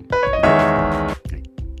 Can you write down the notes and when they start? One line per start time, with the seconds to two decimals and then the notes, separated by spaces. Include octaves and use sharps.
0.12 B4
0.23 C#5
0.33 D#5
0.43 E2 D#3 G#3 C#5 E5